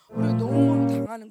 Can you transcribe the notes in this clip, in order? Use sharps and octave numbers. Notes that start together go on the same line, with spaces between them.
A#2 F3 A3
A#2 G3 A#3 C#4